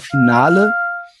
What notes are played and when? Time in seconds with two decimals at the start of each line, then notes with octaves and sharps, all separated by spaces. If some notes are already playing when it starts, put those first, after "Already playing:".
0.12 F5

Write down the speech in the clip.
Finale